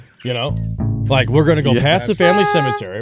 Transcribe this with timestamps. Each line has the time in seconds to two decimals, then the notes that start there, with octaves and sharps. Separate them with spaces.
0.49 A1
0.78 G#1 A2 C#3
2.22 G#4